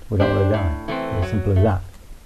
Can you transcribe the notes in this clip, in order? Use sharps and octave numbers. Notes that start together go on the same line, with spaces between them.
D4 G4 C5
A2
E3 A3 C4
F#3
A3